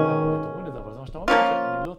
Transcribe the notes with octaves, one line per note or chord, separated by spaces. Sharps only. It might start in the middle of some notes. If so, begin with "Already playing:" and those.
Already playing: B2 D#3 G#3 C#4
F3 A#3 C#4 F4